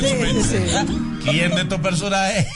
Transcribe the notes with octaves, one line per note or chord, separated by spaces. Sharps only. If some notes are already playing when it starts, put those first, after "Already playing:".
Already playing: C#3 E3 G#3 B3
G#2 D#3 G#3 C#4 E4
D#3 G3 A#3 D#4
C3 D#3 F#3